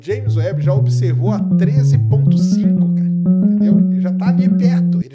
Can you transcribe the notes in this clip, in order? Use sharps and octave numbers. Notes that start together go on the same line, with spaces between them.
G#2
A2
D3
C#3
B2
G#3
F#3
F3
D3
C#3
A2
C#3
F3
F#3
G#3
F#3
F3
F#3
G#3
G#3
F3
F#3
F3
F#3
G#3
F#3
F3